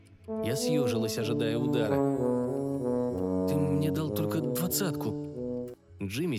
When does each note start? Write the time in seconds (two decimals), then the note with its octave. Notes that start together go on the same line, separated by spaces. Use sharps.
0.29 A3
0.60 B3
0.91 A3
1.23 D3
1.55 D3
1.86 C#3
2.17 B2
2.49 C#3
2.80 B2
3.12 F#2
4.07 G#2
4.38 B2
4.70 D3
5.33 B2